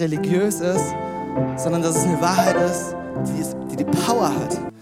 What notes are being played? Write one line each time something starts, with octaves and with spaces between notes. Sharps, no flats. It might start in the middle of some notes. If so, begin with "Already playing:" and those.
A1 A2 G3 G4
F2 D3 A3 C4 A4
D2 C3 A3 C4
C2 C3 A3 A4
F5
D5
F2 F3 C4 C5
C2 C3 G3 C4
G2 G3 C4
D4
F4
G4
F4
F2 D3 A3 C4 D4
F4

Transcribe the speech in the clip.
religiös ist, sondern dass es eine Wahrheit ist, die die, die Power hat,